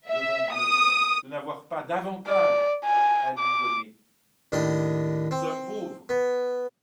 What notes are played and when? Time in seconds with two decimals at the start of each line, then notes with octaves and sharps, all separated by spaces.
0.10 E5
0.55 D#6
2.27 D5
2.85 G#5
3.39 D6
4.52 D#2 A2 D4 D#5
5.31 C4
6.09 B3